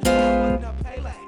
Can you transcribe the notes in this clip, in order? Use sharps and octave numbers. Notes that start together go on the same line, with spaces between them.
G#3 B3 F4 C5 F5